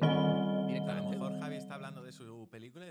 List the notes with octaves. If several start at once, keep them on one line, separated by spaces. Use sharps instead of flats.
D#3 G3 C4 D#5 G7